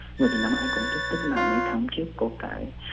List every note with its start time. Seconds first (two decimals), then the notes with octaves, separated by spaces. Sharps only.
0.22 B4 C#5 A6
1.36 F4